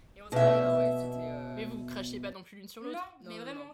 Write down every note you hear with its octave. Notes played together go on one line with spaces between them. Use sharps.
B2 E5